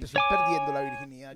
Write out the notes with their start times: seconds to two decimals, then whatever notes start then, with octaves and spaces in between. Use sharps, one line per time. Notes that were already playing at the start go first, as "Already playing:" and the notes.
0.16 C#5 G#5 D6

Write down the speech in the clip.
te estoy perdiendo la virginidad